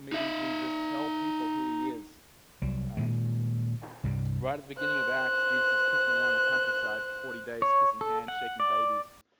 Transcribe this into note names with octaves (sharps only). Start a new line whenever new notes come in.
D#4 E5
C2 F#3 G3
A#2 D#3 G#3
C2 G2 C3 G3
C5 F#6
C#5
A4
F#5
D5